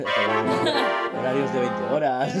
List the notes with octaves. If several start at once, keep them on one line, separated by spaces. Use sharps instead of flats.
C5 D5 D#5 F5 B5 C#6
E4 F4 G4 A4 C#5
C3 F3 F#3 A3 E4 A4
A3 C4 F4 G4 A#4 D5
F3 G#3 C4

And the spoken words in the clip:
Tenemos horarios, horarios de 20 horas.